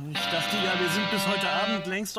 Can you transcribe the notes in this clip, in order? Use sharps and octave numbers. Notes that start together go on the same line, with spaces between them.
G3 F5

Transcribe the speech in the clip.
ich dachte ja, wir sind bis heute Abend längst